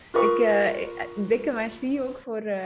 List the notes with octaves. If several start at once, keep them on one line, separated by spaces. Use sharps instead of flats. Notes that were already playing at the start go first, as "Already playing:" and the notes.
F4 A#4 B4 C#6 D#6